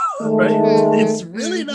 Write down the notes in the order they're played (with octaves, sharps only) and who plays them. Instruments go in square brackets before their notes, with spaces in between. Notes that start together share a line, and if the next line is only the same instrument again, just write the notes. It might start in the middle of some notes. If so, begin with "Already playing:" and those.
[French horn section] D#3 G#3 A3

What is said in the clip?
right mm-hmm. it's really mm-hmm.